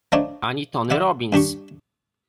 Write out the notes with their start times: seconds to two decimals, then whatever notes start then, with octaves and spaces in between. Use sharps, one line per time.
0.12 F3 A3 D4 D#4 C#5 D5
0.90 E4 D5 E5 F#5
1.33 G2 D4 G4 C#6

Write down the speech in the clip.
ani Tony Robbins,